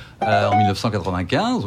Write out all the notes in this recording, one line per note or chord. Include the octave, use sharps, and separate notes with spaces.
G5
F5
D5
F#5